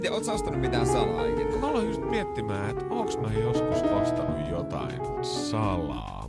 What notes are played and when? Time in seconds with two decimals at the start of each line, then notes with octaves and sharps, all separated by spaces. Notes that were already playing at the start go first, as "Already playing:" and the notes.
Already playing: D#2 A#4
0.10 A4
0.18 D3
0.28 G#4
0.46 C2
0.54 F4
0.64 F#4
0.72 C3 D#3 G4
0.88 G#4
1.01 D#2 A4
1.18 A#4
1.27 D3
1.37 A4
1.54 F2 A4
1.68 A#4
1.82 C#3 E3
2.02 G4
2.08 F2 G#4
2.35 C#3 E3
2.63 C#2 G4
2.77 F#4
2.90 C#3 E3 G#4
3.05 A4
3.18 C#2
3.35 A4
3.45 B2
3.54 D#4
3.71 E2 E4
3.83 D#4
3.95 B2 E4
4.27 D2
4.54 C#3 E3
4.80 C2 F#4
4.99 G#4
5.08 B2
5.17 F#4
5.36 G2 D4
5.62 D#3 D4